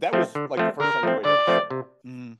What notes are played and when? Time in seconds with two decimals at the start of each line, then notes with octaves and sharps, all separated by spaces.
0.13 F3 A3 C4
0.35 D3
0.57 F3 A3 C4
0.80 D3 A#4
1.03 F3 A3 C4
1.25 D3 D5
1.47 F3 A3 C4
1.70 C3